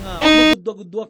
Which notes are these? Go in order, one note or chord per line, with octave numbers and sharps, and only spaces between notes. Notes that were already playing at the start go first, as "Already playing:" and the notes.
D#4